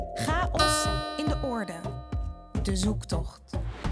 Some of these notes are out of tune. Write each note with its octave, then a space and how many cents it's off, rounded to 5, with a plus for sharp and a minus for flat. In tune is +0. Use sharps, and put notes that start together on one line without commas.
D#4 -40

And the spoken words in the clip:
Chaos in de orde. De zoektocht.